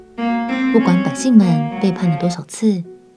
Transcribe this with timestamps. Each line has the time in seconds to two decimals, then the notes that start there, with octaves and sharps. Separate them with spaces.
0.18 A#3
0.49 C4
0.79 C#4
1.41 A#3
1.71 F#3
2.02 F3